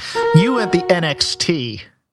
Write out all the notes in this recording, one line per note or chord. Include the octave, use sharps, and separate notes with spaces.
A#4
F#4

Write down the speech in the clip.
you at the NXT